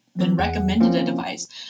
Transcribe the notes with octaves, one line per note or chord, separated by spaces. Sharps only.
E3 C4
E2 G#4 F#5
F3 A#3 C4 C#4 E4 F4